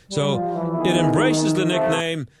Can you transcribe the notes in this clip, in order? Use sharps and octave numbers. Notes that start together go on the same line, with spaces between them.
G3
F3
E3
D#3 B3 E4 G#4
C3 F3 A3